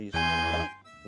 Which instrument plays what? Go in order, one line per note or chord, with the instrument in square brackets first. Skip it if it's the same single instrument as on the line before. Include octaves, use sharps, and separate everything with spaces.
[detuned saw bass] E2 [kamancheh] G#5 [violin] C6 G6